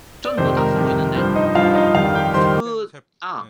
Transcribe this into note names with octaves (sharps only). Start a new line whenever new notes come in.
D5
F2 C3 D#3 C5
A#4
F2 C3 D#3
G2 F3 C5
D#4 D#5
G2 F3 F4 F5
D#4 D#5
F2 D#3 G3 F4 F5
G4 G5
D#3 G3 C5 C6